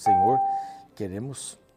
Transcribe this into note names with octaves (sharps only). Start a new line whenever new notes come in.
G5